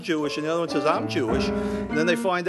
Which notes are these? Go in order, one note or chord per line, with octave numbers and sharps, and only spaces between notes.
A4 C#5 C6
C#4 D4 G5
A2
B1 F2 G#2 G3 G#3
A#3 F#6 C7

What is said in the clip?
Jewish, and the other one says, I'm Jewish, and then they find